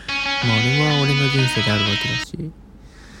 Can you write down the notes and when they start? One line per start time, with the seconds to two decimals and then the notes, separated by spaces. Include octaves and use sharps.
0.09 C#4
0.25 C#4
0.42 B3
0.90 B3
1.39 D#4
1.55 E4
1.70 E4
1.87 D#4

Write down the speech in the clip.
まあ俺は俺の人生であるわけだし。